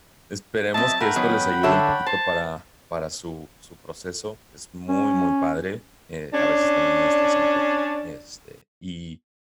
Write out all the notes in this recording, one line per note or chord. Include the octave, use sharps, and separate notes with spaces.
F#3 C4 D#5 E5 A5
A3 A#4 F#5 G5 B5
D#3 F#3 B3 C#4
D3 A4 C#5 E5
C5 A5
C#4
C#4 D4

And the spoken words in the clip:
Esperemos que esto les ayude un poquito para, para su, su proceso. Es muy, muy padre, eh, a veces también muy estresante. Este, y,